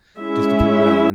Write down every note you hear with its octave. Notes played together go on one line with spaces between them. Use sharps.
G#3 C#4 E4 E5